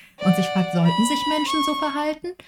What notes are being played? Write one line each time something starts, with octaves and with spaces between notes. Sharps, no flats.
D5 F#5
B5
C#6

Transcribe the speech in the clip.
und sich fragt, sollten sich Menschen so verhalten?